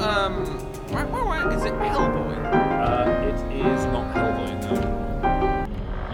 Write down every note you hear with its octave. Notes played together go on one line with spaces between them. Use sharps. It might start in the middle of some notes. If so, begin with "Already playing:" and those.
Already playing: C2 A#2 G3 F5
D#5 D#6
D2 C3 F3
G2 D3 F3 C4
F6
D2 C3 D#3 A#3 D#5 D#6
C5 C6
G#4 G#5
D#2 D3 F3 A#3 C5 C6
F5
F2 D#3 G#3 C4 G4 G5
F4 F5
D#4 D#5
A#2 F3 C4 D#4 D#5
D#2 D#3 G3 C4
A#2 G#3 C4 F4 F5
G#2 G3 A#3
F2 D#3 G3 C4 G4 G5
G4 G5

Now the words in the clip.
um. wah, wah, wah. Is it Hellboy? Uh, it is not Hellboy, no.